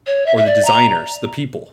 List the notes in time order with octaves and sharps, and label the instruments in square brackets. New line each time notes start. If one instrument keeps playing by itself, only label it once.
[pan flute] C#5
E5
E5
D5
A#5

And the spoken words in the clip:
or the designers, the people.